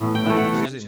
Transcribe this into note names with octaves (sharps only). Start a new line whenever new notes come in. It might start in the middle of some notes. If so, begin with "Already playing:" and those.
Already playing: A2 E3 B3 E5
G5
E3 A3
F#5